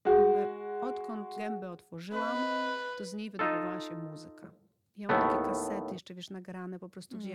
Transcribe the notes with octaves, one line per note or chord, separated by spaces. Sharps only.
G#3 F#4
C4 B4 D#5
D#4 F4 A4
D#2 A2 A3 B3